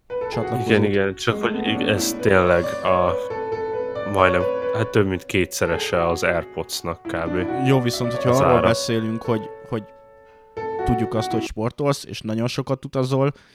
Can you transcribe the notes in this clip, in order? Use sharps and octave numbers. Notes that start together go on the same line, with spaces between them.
B4
A4
G#4
F#4
G#3
A3
B3
C#4
D4
E4
B4
C#5
D5
C#5
B4
A4
A4
B4
D5
C#5
B4
B4
A4
G#4
F#4
E4
D4
E4
F#4
D5
E5
D5
C#5
D5
C#5
B4
C#5
A4
A4
F#4
F#4
E4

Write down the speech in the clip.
csatlakozót. Igen, igen, csak hogy ez tényleg a majdnem, hát több mint kétszerese az Airpods-nak kb. Jó, viszont hogyha az arról ára. beszélünk, hogy, hogy tudjuk azt, hogy sportolsz, és nagyon sokat utazol,